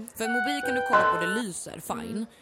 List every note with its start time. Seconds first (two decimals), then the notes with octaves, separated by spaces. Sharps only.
0.25 F#5
0.63 B4 G5
0.93 A4 D#5 C6 F#6